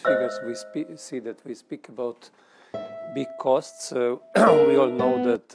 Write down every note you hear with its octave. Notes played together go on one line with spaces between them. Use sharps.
C5 D#5 E5 E6
E5
D4 A#4 E5 A#5
B3